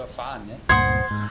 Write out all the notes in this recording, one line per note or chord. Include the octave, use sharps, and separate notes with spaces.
C#2 G2 A#2 C5 F#5 C6 D#6 G#6
G#2